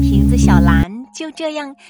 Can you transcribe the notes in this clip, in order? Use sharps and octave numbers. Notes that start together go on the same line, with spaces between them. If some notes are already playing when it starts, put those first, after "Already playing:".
Already playing: C#2 C3 C#4
C#2
C#2